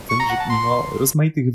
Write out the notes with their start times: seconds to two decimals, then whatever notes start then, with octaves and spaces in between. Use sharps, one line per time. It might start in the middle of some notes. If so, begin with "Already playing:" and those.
0.10 C#6
0.20 A#5
0.30 F#5
0.40 A5
0.50 C6